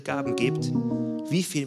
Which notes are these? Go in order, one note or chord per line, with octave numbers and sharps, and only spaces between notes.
C#4
F#4
D#3
B2
A#3
D#4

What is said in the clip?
Gaben gebt, wie viel